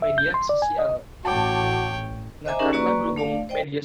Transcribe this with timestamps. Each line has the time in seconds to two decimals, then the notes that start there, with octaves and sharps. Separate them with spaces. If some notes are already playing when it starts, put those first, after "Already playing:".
0.02 E5
0.18 G6
0.34 C6
0.49 D5
0.62 G#5
0.79 D#5
1.25 A1 F#4 C#5 G5 A5 D6
2.45 C5 D#5 E5 G#5 A#5 D6
2.59 C#4 D#4 G4 G#4 A#4
2.73 A#3 F#4 B4 D5 A#5 C#6
3.16 A3 D4 D5 F5
3.49 C5 D5 D#5 G5